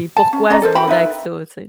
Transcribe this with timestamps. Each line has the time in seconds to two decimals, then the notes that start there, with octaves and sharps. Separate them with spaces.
0.17 A5
0.33 C#4
0.50 C#4 D5 D#5 A#5
0.62 A4 A#4 C5
0.75 F#4 G5 B5
0.88 D#4 B4 E5